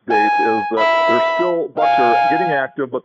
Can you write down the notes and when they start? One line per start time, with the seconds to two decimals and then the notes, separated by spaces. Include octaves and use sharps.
0.11 G#5
0.78 E5 B5
1.78 F5 G#5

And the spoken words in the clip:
date is that they're still bucks are getting active, but